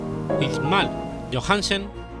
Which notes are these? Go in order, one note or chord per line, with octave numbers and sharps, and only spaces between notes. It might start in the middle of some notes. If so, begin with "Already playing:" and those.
Already playing: D#2 D#3 G3
G#2 D#3 G3 C#5
B4
A#4
G#4
E2 C#3 E3 G#3